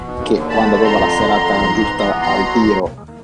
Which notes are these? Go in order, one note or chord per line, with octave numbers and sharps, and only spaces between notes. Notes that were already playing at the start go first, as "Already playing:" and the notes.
Already playing: B2
D#2
D3
A5 B5
A3
B5
F2 A#5 C6
D3
F2
G#2
E3
B3
B2 A#5 C6
F#3